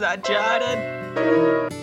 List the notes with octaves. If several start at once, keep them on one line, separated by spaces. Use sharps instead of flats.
C5 E5 C6
D#4 E4 A#4 C#5 D#5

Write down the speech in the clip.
I chided.